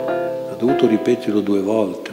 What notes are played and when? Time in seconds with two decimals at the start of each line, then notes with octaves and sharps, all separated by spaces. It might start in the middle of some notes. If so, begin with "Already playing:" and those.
Already playing: C3 E3 A3
0.08 F4
0.67 B3 E4 F4 G#4 C5